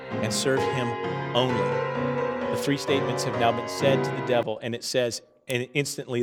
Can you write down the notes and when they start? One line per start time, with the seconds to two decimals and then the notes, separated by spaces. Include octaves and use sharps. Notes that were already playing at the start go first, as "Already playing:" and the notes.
Already playing: C2 A#4 C5
0.11 A#2 F3 G#3 C4
0.56 F#2 G#4 A#4
1.03 C#3 F3
1.49 F#1 A4 B4
1.72 A#4 C5
1.95 E2 C#3 B4 C#5
2.07 B4
2.18 A#4 C5
2.41 D#2 B4 C#5
2.87 C#3 F#3 A#3 C5 D5
3.33 F#2 C#5 D#5
3.80 C#3 E3 G3 B3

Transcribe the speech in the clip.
and serve him only. The three statements have now been said to the devil, and it says, and instantly